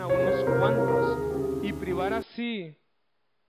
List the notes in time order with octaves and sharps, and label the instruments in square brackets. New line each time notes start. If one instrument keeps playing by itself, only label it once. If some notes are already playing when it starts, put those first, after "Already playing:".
Already playing: [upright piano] C3
[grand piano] C#5
[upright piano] G3 A#3 F4 G#4
[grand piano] C5
[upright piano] C3 [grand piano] A#4
[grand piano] C#5
[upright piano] G3 A#3 F4 G#4 [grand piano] A#4
[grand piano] A#4
[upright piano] D#2 [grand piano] G#4
[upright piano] C#3 G3 C4 G4
D#2
C#3 G3 C4 G4